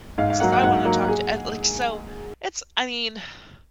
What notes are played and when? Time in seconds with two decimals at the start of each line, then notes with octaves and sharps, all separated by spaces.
0.18 G#2 F5
0.30 F5
0.40 F#3 A#3 F#5
0.52 F#5
0.63 G#2 F#5
0.85 F#3 A#3
1.08 G#4